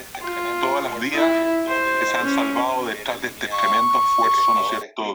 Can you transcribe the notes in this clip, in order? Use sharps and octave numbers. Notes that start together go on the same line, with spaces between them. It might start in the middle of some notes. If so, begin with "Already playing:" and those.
F4
E4
C5
C#4
C#6